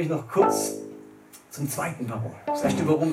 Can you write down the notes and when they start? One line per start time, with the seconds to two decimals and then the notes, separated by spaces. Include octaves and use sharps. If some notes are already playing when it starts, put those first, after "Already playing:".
0.40 G#1 A4
2.48 D4
2.64 G2 G3 C4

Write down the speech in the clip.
ich noch kurz zum zweiten Warum. Das erste Warum